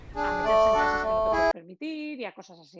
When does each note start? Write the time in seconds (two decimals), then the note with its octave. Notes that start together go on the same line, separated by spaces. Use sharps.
0.15 D4 G#4
0.44 A3 D5
0.73 D4 F#4 A4
1.03 A3
1.32 E4 G#4